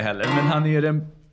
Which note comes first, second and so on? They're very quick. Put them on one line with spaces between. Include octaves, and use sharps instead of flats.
D#3 F3 D4